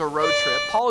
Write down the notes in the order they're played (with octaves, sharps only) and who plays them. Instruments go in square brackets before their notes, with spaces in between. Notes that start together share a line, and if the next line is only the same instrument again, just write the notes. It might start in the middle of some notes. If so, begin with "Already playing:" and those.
[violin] D5